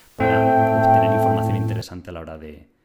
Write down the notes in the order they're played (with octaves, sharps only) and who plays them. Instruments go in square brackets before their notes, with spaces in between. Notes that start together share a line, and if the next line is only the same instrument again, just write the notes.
[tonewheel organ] A2 [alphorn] A3 [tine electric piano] C4 [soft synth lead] G5